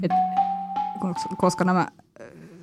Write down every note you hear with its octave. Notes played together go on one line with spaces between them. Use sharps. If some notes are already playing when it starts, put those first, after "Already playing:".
Already playing: F#3
F#5
G5
G#5
A5
A5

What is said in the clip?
et, koska nämä